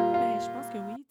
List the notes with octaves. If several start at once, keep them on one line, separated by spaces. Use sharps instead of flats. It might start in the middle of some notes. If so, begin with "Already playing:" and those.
Already playing: A#2 G3 A#3 F4
F4